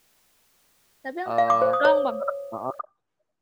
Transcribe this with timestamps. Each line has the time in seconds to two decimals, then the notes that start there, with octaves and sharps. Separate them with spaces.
1.38 F5
1.50 D6
1.62 C5
1.73 D#6
1.85 C#5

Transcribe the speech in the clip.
Tapi yang eh doang bang. uh,